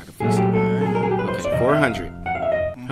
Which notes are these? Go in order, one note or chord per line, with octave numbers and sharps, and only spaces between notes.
C2 A#2 F#3 A3 G#4
G4
A4
A4
G#4
A#4
G#4
G4
B4
C5
D5
F2 C3 F3 D#5
E5
F5
F#5
F5
E5
D#5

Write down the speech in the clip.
I can fix it. Ain't nothing. Okay, four hundred. Mhm.